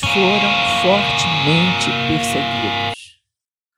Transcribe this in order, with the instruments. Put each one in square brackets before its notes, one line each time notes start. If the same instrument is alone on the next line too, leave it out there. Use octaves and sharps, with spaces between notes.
[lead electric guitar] A#3 C#4